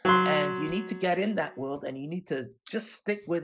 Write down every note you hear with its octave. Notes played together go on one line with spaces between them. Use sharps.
F#3 C6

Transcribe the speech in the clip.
and you need to get in that world and you need to just stick with